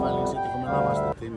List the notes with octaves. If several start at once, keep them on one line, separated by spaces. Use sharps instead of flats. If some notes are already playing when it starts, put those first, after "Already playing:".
Already playing: F2 C3 G3 B3
G5
D2 D3 G3 F5
E5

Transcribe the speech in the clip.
välin sitten kun me lavastettiin,